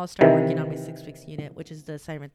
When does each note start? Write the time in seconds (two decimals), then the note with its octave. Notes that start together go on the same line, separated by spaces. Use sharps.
0.21 C3 D#3 E3